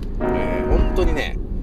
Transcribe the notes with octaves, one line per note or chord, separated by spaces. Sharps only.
D2 C3 F#3 A#3 D#4